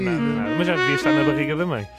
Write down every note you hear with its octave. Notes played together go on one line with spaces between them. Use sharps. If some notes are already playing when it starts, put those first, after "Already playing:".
A#3
D#4
F#4
D#4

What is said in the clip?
nada, nada. Mas já devia estar na barriga da mãe.